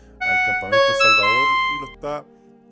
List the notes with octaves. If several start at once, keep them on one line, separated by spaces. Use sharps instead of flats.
F#5
C#5
E6
C6